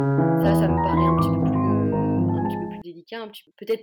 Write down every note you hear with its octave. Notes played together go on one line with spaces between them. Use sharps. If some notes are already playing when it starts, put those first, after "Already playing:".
Already playing: C#3
E3
E2
E2
A#5
B5
E3 C6
C#6
G#1 D6
G#1
C6
G#3
G#1 A#5
F3
A5
G#5
G#3 A5